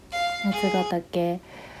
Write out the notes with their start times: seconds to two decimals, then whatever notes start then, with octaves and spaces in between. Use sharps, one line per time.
0.12 F5
0.51 G#4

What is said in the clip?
八ヶ岳